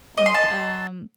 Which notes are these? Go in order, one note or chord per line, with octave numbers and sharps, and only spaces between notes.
D#5
C6
A5